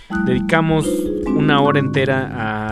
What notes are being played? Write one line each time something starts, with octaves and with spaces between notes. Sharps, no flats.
F3 G3 A3 E4 D#6 F#6
D4 D#4 F4 B4 C5
G#4
G#3 C4 D4 F#4
G#2 D3 C#6 F#6